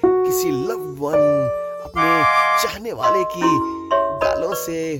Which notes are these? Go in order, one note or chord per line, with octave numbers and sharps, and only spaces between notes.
F#4
D5
D#5 F5 F#5 G#5 C6 D6
F#4 D#5 F5 C6 E6
C#4 E4 F#4 G#4 C6
G4 C#5 E5 C6
F#4 A#4 C#5 D#5 B5
B4 D5 C#6